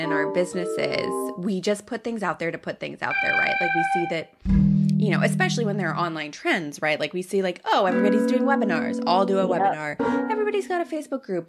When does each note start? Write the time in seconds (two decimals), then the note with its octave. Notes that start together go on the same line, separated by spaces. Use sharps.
0.02 D4 G4 A#4 D5 A5 B5
0.34 A#4
0.53 E4 F#4 A4 D#5
0.90 C4 G4 A#4 D#5 G#5 C6
3.11 G5
4.45 D#3 G3
7.88 A#3 C#4 B4
9.99 B3 C#4 A#4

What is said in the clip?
in our businesses, we just put things out there to put things out there, right? Like we see that, you know, especially when there are online trends, right? Like we see like, oh, everybody's doing webinars. I'll do a webinar. Everybody's got a Facebook group.